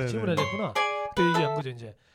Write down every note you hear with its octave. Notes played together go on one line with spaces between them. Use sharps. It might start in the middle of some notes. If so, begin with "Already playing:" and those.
C#5 C6
G#4 D5 G#5
B4
A4 E5